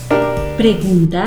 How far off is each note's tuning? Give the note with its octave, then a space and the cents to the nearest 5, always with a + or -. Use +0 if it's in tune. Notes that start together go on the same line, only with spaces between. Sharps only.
D4 +10 G4 +0 A#4 +0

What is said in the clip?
Pregunta